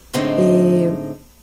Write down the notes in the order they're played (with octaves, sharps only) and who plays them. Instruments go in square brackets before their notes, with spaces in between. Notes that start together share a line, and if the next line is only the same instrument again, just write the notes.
[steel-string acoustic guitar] F#2 A2 D3 G#3 C4 D#4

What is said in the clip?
eh,